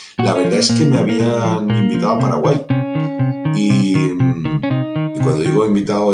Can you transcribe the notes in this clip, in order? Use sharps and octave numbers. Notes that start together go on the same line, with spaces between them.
A#2 F#4
C#4
F3
A#3
A#2 A#3
F3
A#3
A#2 G#3
F3
A#2 A#3
F3
C3
D#3
C3 C#4
D#3
C3
D#3
C3
D#3
C3
D#3
C#4
C3 D#4
D#3
C3
D#3